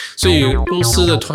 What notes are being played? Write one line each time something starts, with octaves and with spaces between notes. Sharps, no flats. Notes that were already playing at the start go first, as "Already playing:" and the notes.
F2
A#2
B1
F4
A#2
D#2
A2